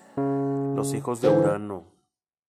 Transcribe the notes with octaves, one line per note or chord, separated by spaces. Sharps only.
C#3
D3 E3 C5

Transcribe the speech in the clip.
Los hijos de Urano.